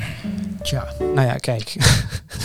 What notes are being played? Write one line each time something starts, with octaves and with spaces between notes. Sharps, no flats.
F#3 G#3
C#2 D5
D3 F#4